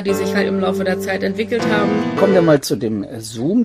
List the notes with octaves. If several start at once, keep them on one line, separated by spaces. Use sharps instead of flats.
G2 A4
A#2 E3 F3 B3
D3 A4 B4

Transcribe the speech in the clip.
die sich halt im Laufe der Zeit entwickelt haben. Kommen wir mal zu dem Zoom.